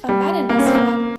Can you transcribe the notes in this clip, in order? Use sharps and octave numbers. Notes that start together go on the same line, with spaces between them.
G3
A#3
C#4
C4
A#3